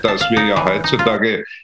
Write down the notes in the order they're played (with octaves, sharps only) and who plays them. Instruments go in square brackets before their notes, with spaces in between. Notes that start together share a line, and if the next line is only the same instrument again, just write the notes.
[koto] A5
F5
D#4
E3
D#4
F4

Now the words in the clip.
dass wir ja heutzutage